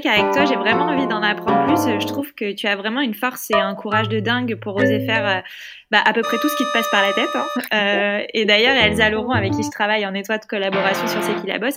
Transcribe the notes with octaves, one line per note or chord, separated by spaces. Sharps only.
G3 D4 G4 B4
G3 A#3
F3 F#4 A4
G#3
C#3 G3 A#3 B3
G#2 D4 D5
D#5 E5 B5 D6 D#6 A#6
A2 E6
A2 C4 B4 C#5 A6
D5
D5 D#6
B4
E2
B3
A2
D4
F3 A3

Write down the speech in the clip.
qu'avec toi, j'ai vraiment envie d'en apprendre plus. Je trouve que tu as vraiment une force et un courage de dingue pour oser faire euh, bah, à peu près tout ce qui te passe par la tête. Hein. Euh, et d'ailleurs, Elsa Laurent, avec qui je travaille en étroite collaboration sur C'est qui la bosse,